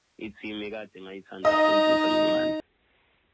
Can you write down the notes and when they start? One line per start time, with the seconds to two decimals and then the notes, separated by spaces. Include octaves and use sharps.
1.45 D#4 D#5 A#5